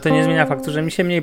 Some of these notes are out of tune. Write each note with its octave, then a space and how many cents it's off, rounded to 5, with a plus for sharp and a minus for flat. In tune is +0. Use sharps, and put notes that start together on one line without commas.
C4 +15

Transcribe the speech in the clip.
to nie zmienia faktu, że mi się mniej